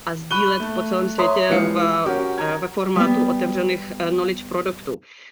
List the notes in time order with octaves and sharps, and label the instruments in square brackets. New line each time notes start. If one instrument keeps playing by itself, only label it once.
[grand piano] B5 C#6 F#6 D#7 G7
A3
C#5 E5 A#5 C6 D#6
E3 F3 G#3 G4 F5 C#7
C#4 F#4 G4 A#4
A#5 G#6
[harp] G3 B3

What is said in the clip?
a sdílet po celém světě v, uh, ve formátu otevřených knowledge produktů.